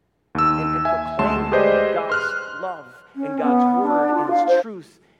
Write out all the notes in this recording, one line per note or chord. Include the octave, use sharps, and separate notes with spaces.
D#2 E6
E5 G#5
D2 G#3 A5 C6 E7
G4 G#4 B4 C5 D5 D#5
C6 F6 F#6
C#4
B3
D4
F4
F5
C5